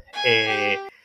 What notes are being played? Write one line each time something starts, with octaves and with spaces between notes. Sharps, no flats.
G#5
G4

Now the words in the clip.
eh,